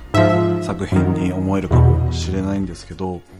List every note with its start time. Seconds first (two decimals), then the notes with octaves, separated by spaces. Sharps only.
0.14 G#2 F3 E5
0.92 F#2 D#3
1.71 E2 B2